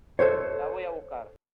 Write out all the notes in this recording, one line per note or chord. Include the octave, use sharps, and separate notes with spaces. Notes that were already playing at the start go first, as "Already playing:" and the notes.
A4 A#4 C5 C#5